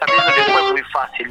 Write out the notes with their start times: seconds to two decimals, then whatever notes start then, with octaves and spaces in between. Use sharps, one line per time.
0.08 C#5
0.18 F5
0.29 C#5
0.39 G#4
0.49 G4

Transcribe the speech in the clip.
también no le fue muy fácil,